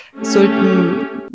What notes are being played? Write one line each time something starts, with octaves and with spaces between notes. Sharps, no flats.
A3 C#4 G4